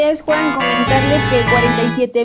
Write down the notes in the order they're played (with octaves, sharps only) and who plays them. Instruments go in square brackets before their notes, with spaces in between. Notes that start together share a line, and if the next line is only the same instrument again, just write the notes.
[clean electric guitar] E3 B3 F4 [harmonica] G#4
[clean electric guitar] F3 B3 [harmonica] C#5 D5 F5
[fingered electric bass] G#1 A#2 C4 [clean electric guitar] G2 [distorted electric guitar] A3 [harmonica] B3 G#4
[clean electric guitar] E3 D5 B5
[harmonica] G#4 B4 G#5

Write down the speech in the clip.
es, Juan, comentarles que 47